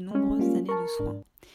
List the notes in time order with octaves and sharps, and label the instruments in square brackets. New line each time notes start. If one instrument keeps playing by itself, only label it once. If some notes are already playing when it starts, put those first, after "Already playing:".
[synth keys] G#3 C#4
[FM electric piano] G3 A#3 F4
[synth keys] A#4 [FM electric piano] A5 C#6
[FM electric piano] G#2 D4